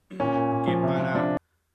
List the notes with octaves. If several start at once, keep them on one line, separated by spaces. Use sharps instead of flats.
A#2 C#4
A#2
A#2
F3
C3
F3
F3 D4